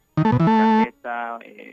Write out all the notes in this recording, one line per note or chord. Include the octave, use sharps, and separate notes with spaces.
D#3
A3
B2
E3
A3